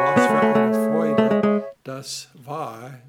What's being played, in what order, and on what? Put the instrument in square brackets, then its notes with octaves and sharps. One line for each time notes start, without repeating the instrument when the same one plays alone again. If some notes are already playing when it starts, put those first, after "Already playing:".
Already playing: [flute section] F#4 C#5 G#5 B5
[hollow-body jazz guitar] B3
A3
A3
A3
[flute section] G#4 C#5 E5
[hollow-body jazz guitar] A3
G#3
G#3